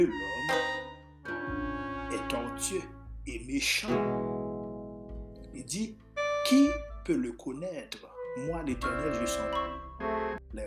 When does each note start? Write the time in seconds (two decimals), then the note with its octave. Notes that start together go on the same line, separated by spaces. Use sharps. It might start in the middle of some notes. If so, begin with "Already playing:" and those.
0.11 A#5
0.49 C4 D#4 B4
1.25 B3 C#4 D4 F4 G6
3.88 B2 E3 F#3 G#3
6.17 D5
8.14 B4
8.82 C4 E4 D5 C#6 F6
9.53 B5 C#6
10.00 F#3 A3 C4 G#4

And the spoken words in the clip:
l'homme est tortueux et méchant. Il dit, qui peut le connaître? Moi, l'Éternel, je sens les